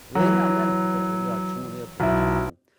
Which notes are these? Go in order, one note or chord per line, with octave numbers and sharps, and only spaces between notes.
E3 F#3
B1 E4